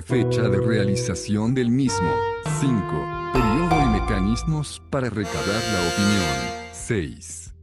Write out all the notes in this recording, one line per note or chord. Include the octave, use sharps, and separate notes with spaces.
B2 E4 F#4 B4
G2 A#4
D#3 A3 F4
E1 A4 A#5 D#7
A1 E3 F#5 G5 D6
F3 A#3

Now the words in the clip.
fecha de realización del mismo. 5. Periodo y mecanismos para recabar la opinión. 6.